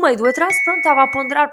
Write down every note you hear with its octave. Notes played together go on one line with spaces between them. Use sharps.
B6
C#7